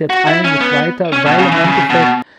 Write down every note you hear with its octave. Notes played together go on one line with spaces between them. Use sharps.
F#4
E4
C#4
B3
C#4
B2
C#3
E3
C#3
B2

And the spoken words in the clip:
jetzt allen nicht weiter, weil im Endeffekt